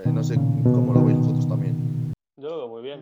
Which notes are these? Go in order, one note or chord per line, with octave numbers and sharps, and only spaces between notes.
B2 D#3
A#2 C#3
B2
B2 D#3